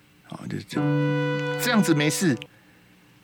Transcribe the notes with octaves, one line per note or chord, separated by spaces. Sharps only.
D3 B4